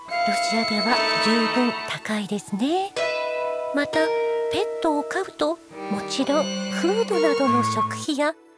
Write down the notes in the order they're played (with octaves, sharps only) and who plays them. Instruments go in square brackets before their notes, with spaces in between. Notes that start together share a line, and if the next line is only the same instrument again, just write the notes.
[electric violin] E5 C#7 [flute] F5
[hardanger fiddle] A3 A#5 [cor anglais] D#4 [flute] B5
[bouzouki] B4 E5 [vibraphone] D#5
[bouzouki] A#4
[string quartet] D#3 G3
G3 C5 F#6
[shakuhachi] A#4 [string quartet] C#6 F6
[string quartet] A2 [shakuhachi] C#6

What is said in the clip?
ロシアでは十分高いですね。また、ペットを飼うと、もちろんフードなどの食費や